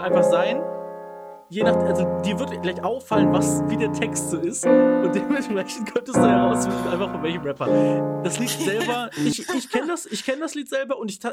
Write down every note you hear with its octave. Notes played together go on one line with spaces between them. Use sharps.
F3 G#3 C#4
F2 F3 G#3
F2 D3 G#3
F3 B3 D4
C#2 B2 F#3 B3 F4
D3 F3 G#3 D4
D3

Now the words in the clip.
einfach sein, je nach, also dir wird gleich auffallen, was, wie der Text so ist. Und dementsprechend könntest du herausfinden, einfach von welchem Rapper. Das Lied selber, ich, ich kenne das, ich kenn das Lied selber und ich ta